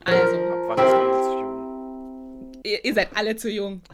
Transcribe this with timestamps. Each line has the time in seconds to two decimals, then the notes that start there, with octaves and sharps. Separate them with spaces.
0.08 F3 A#4
0.77 C4 E4 G4 A#4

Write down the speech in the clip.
Also, Ab wann ist man denn zu jung? ihr, ihr seid alle zu jung.